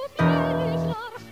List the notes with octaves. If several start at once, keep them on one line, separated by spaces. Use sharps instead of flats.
E1 E3 E4 A#4 D#5 G6